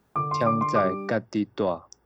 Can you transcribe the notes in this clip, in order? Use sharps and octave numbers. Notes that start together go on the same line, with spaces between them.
D3 D6
C6
D4 D6
C6
G3 D6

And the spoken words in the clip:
枪在家己带，